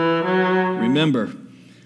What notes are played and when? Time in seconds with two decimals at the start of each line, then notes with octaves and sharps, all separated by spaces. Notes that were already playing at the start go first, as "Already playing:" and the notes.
Already playing: E3
0.25 F#3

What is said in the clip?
Remember